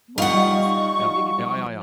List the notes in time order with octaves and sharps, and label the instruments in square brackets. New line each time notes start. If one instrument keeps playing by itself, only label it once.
[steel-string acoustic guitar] G3 F#5 [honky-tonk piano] D#4 F4 [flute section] C#6